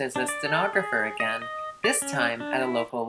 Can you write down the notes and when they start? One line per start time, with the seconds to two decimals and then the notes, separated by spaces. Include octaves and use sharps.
0.16 D4
0.28 D5
0.46 A4
0.73 G#4
1.20 D#5
1.42 D#5
1.84 D5
2.02 C#4
2.40 D4
2.63 E4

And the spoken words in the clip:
as a stenographer again, this time at a local